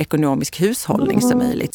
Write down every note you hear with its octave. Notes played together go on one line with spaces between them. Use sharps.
G#3
C#4
G4
G#3
B3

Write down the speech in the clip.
ekonomisk hushållning som möjligt.